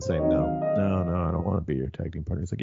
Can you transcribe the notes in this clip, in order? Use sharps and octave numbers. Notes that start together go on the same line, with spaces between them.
C5
C#5
D#3 F#3 C4 D#4 D#5
F5
D#5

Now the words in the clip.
saying, "No, no, no, I don't want to be your tag team partner." He's like,